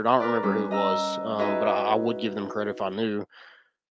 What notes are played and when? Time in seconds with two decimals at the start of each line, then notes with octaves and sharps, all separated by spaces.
0.20 A#4 B4 D5
0.43 G3 C#4 B4
0.71 D#5 A#5 E6
1.39 D#4 E4 F#4 G#4 B4 D#5